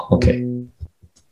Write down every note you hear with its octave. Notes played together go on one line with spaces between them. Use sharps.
B2